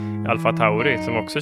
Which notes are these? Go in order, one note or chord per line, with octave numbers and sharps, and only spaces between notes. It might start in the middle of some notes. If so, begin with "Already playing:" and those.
Already playing: G#2 E4
E3
F#2 D#4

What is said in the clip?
Alfa Tauri som också